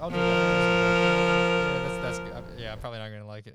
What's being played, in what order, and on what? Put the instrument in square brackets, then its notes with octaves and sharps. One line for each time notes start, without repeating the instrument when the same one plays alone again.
[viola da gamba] F3 A#4